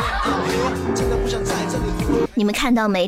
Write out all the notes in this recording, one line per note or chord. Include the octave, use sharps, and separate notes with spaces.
F2 C#3 F#3 B3
A#1 A#2 G3
G#1 G#2 F3 G#3
C3 D#3 F#3 A#3